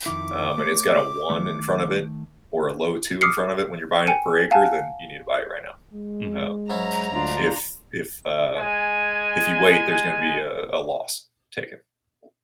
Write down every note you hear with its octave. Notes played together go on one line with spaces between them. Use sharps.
F2 D#3 E4 D6
A3 A#4 C#5
D#3 A3
D6 D#6 F6 C7 C#7
G5 G#5 C#7 D#7
F5 F#5 G#5 A5
G#3
G#2 F#3 C#4 E4 A#5
D2 D4 F4
G#3 G#5